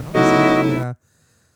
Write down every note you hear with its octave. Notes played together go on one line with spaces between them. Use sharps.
C#3 F#3 A3 B3 D#4 E4 F#4 D#5